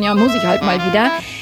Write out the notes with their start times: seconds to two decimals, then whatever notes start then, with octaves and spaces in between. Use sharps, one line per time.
0.03 D#6
0.16 C5
0.27 E5
0.61 D3
0.78 F4
1.02 E4